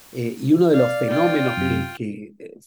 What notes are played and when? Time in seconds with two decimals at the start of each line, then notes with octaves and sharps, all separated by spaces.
0.73 D5 F5
1.10 F4 G5
1.57 F#2 C3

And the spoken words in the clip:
eh, y uno de los fenómenos que, que,